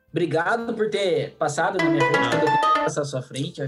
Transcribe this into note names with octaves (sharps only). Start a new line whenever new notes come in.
E4
B4
C#4
D4
A5
D#5
D4